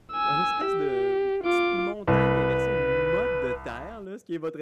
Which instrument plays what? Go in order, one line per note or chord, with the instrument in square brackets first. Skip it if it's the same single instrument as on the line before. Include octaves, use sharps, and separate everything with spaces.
[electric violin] G#5 E6
G4
F4 D6
[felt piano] C2 [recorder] B4